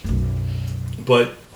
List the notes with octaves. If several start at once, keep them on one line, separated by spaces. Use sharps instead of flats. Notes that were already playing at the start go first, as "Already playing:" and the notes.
B1 F#2